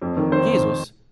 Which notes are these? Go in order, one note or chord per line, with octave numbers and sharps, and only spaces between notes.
F2
D#3
D#3 C5